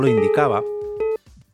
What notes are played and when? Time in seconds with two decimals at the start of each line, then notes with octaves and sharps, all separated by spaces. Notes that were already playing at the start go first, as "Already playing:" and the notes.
0.07 A4
0.18 G#4
1.00 A4